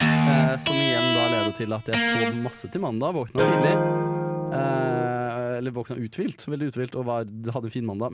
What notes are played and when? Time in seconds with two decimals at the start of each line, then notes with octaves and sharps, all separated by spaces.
0.02 D#2
0.67 E4
1.94 A#3
3.38 D#3 F3 G#3